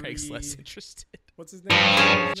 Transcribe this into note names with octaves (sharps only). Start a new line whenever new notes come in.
G2 F3
C#4 F4 G#4